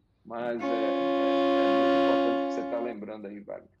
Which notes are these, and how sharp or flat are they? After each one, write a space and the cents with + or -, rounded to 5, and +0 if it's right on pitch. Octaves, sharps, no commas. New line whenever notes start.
C#4 +0 F4 +0